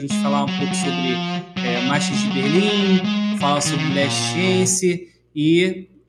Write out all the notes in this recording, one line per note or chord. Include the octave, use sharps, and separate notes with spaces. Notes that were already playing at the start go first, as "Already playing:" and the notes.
G#3
F#3
F#3
F#3
F3
F#3
F3
F#3
F#3
G#3
F#3
G#3
F#3
G#3
F#3
G#3
F#3
D#3
D#3
F#3
A#2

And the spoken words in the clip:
gente falar um pouco sobre é, de Berlim, falar sobre Last Chance e